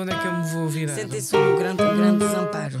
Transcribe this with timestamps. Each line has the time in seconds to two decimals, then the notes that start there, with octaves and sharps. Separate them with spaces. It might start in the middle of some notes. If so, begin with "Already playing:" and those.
0.11 E4
1.33 F#4 G4 A#4
1.79 G#3
2.21 G#3